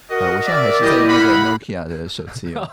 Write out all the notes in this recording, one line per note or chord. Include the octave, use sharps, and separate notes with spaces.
F#4 A#4 D#5
D5 E5
E4 G4 D#5
F5 F#5 B5